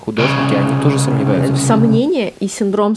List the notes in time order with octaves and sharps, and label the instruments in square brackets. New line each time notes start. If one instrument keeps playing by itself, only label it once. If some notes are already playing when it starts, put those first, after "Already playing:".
[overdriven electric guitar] C2 C#3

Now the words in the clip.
художники, они тоже сомневаются. Сомнение и синдром